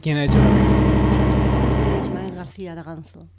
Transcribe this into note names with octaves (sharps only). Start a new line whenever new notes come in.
C2 G#2